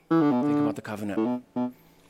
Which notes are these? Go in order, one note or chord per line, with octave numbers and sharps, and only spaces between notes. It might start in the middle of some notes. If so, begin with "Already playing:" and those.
E3
D3
B2
D3
A2
B2
B2